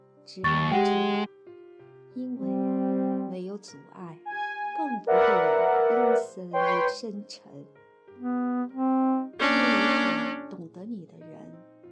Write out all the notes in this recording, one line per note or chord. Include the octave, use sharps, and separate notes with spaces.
D#2 C#6 A6
G#3 G4 F#5 G5
G3 C4
G#5
A#4 B4 D5 E5 F#5
B4 C#5 G5 C6
B3
C4
A#3 C#4 D4